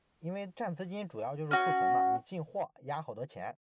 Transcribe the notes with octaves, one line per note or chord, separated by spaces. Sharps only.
C#4 F#4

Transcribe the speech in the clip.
因为占资金主要就是库存嘛，你进货压好多钱。